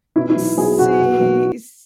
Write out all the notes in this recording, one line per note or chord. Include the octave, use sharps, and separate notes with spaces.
B2 E4
E4
B1
B1 G#4
B2 F#4
B2
B1